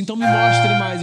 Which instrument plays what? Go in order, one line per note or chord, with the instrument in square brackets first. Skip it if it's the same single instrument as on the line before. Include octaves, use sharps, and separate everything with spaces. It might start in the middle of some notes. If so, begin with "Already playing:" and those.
[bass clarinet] A#2 [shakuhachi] F5 [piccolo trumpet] G5